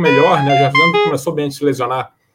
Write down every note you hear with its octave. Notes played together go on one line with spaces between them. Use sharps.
B4
G#5
F5
C6
G#4